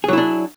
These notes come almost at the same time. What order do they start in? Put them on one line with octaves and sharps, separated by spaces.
G#4 F#3 E4 D4